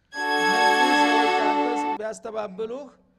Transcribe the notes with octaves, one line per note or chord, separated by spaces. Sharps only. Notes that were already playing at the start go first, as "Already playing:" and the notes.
D4 F#4 A4 G#6